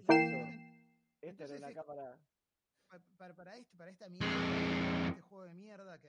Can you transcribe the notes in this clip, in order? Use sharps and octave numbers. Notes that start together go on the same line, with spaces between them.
E3 A#3 G5 C7 E7
F2 G#3